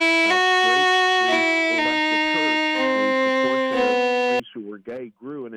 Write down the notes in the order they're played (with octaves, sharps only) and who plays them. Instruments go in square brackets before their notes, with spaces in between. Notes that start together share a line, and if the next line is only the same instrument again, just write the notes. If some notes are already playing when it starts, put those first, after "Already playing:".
Already playing: [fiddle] E4
F#4
E4
D#4
C4
B3